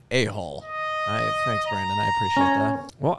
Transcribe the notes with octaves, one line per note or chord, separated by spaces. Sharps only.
D#5
A#5
C#4 C#5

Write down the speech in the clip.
a hole. I thanks, Brandon. I appreciate that. Well,